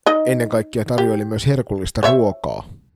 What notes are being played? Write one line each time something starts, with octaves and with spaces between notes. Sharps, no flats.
D#4 D#5
G4
C5 C#5 E5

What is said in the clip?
ennen kaikkea tarjoili myös herkullista ruokaa.